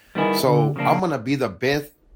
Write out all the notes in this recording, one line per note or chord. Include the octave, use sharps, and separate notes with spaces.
D#3 G3 B3 E4 G#4
D3
C#3 F3 A#3 D4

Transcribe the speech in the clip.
So I'm gonna be the best